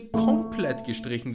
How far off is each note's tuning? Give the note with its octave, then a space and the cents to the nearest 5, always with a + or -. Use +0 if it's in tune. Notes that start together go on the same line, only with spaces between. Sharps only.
A3 +25